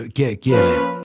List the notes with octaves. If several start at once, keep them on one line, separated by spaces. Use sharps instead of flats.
F3 A#3 C#4 B4